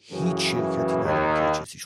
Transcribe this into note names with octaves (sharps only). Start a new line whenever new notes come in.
F#2 A2 C#3 E3
D#2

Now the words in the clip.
هیچ شرکتی نداریم که اچسیش